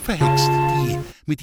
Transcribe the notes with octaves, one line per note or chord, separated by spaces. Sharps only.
C#3 F4 A5